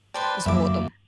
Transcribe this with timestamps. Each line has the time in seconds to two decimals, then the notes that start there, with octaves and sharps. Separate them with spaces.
0.14 B4 C5 D5 G5 A5 B5
0.46 F#2 D3 A#3 F#4 E5 D6